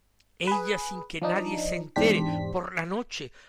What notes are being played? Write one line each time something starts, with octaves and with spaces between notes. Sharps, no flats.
G#4 B4
F3 D4 D#4
E2 G#2 D4 G4 C5 B6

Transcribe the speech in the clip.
ella sin que nadie se entere, por la noche